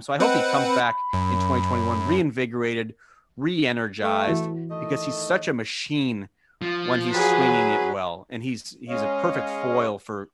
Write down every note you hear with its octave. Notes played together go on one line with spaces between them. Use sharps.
C4 B4 D#5 F#5
B5
F#2
A3
E3 E4 F#4
D#3 A3 D#5
F3
F#3 G#4 B4
G#3 C#4 C#5 D#5 F5